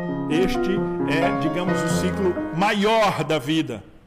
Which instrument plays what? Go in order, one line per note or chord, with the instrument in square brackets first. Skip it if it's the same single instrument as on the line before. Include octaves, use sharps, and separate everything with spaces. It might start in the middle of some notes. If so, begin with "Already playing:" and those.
Already playing: [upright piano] F3 [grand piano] D#5
[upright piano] C#3
B3
F4
F3
C#3
[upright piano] G#3 [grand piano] C#5 F5
[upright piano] D#4
[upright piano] F3 [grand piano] B4 D#5
[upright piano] F2
G#3
D#4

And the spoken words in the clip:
Este é, digamos, o ciclo maior da vida.